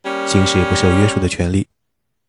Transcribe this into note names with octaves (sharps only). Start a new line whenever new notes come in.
G3 A#3 C#4